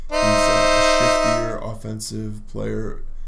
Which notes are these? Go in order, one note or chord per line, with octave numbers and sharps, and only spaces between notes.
D#4 C5 E5